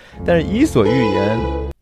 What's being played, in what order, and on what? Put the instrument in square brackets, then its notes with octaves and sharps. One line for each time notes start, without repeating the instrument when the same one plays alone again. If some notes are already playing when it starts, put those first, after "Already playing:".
[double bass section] C2 F2 [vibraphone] G#3
[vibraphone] E4 C5 G#5 [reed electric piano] A4 [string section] B4
[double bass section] C#2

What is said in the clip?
但是《伊索寓言》